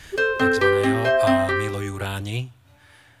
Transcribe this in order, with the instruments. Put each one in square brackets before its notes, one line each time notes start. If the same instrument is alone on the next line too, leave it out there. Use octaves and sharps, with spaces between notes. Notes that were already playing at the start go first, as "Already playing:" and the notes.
[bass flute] G4
[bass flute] A4 [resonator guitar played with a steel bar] C5
[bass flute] G4
[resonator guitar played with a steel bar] C4 [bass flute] A4
[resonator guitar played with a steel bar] G4 [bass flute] B4
[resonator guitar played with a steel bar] C4
[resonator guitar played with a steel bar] C5 [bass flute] E5
[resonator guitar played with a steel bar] C4
G4